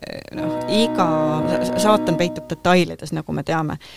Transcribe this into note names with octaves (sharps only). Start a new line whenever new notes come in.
B2 D#4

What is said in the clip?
noh, iga, saatan peitub detailides, nagu me teame,